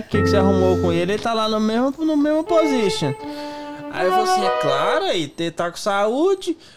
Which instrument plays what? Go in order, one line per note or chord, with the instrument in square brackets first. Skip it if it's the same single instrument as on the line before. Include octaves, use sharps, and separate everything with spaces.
[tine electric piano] F#2 E3 C4 A4 E6 A#6
[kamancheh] A4
D4
F#4
B4 D#5